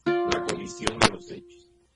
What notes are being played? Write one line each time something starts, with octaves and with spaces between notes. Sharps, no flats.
F4 D5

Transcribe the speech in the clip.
la comisión de los hechos.